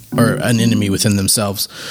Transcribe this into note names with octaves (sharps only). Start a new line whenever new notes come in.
D3 G#3 B3 F#4
F#3 B3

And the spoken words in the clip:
or an enemy within themselves.